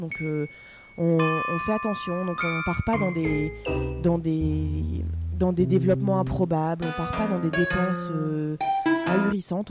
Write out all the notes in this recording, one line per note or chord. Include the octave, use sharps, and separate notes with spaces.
C#7
C6 D6 A6 D#7
D#6 F6 C#7 D7
F2 D3 C6 C7
A1 G#4 C7
C#2 C3 D#4 G4 B4 E7
E2
C3
B3
F2
C#5
F3
G5
E4
F2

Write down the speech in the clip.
Donc on, on, fait attention. Donc on part pas dans des dans des dans des développements improbables. On part pas dans des dépenses ahurissantes.